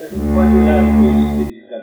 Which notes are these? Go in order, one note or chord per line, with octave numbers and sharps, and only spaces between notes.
D2